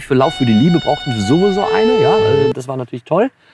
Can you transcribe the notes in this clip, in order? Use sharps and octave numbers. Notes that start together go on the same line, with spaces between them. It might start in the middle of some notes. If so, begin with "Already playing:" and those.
F#5
A4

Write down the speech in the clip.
Für Lauf für die Liebe brauchten wir sowieso eine, ja, also das war natürlich toll.